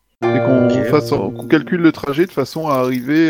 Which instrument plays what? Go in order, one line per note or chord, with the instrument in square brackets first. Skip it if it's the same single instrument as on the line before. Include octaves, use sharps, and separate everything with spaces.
[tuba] A#2 [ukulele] F4 D5 G5